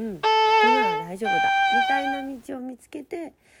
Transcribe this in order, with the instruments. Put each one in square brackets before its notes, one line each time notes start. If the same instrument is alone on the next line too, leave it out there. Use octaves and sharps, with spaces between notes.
[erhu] A4
G5